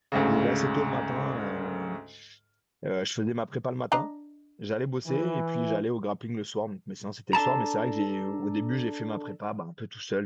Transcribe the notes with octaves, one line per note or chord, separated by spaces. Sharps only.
D2 G#2 C#3
D4 D#5 A#5
E3
D4 A4 A5 A#5